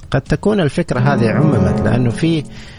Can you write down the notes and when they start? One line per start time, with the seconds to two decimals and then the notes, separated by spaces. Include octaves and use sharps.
0.92 A2 C3 F3 F#3 G#3 A3